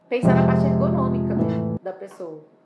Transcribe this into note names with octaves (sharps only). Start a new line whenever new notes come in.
F2 C3 F3 G#3
A2 E3 A3